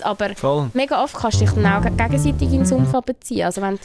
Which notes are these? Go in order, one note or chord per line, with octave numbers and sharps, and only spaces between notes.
G2
F#2
F3
A1
F1
D3
D1
E2
F#3
C3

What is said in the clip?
aber Voll. mega oft kannst du dich dann auch ge- gegenseitig ins Umfeld beziehen, also wenn du